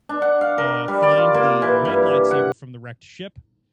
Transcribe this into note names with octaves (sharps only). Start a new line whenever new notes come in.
D4
F#5
F5
A#4
G3
D5
F4
A#3
E3
G2
F#5